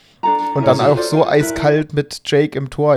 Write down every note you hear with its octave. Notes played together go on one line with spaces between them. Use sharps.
D4 A4 A#5
E4 G#4 A#4 C#5
D4 F#4 G4
F4 A4 C5 D5
F5 G#5
E4 A#4 B4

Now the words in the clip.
Und dann Also- auch so eiskalt mit Jake im Tor.